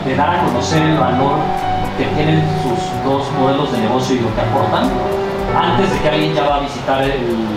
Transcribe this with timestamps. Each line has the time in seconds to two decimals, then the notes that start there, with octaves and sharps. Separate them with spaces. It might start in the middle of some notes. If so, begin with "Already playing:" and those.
Already playing: D3
0.12 F#2
0.34 F#3
0.54 F#2 G4
0.71 D3 A4
0.87 E5
0.98 F#2
1.04 F#5
1.14 F#5
1.19 F#3 G5
1.40 F#3 G5
1.62 G2 F#5
1.83 G2 B4
2.05 F#3 G4
2.26 F#3 G4
2.48 F#3
2.69 F#3
2.91 B2
3.12 B2 G4
3.34 F#3 F#4
3.54 F#3 G4
3.77 G3 G4
3.98 G3
4.19 A2
4.40 A2 F#4
4.57 F#4
4.62 G3
4.84 G3
4.89 F#4
5.05 G3 G4
5.27 G3 G4
5.48 B2 A4
5.69 B2 A4
5.90 G3 B4
6.12 G3 G4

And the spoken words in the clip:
De dar a conocer el valor que tienen sus dos modelos de negocio y lo que aportan antes de que alguien ya va a visitar el,